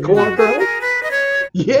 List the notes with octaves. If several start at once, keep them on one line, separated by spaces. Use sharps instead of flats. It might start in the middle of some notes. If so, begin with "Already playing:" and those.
F#4
G#4
A#4
B4
D#5
C#5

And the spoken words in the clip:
really? corn kernels. Yeah,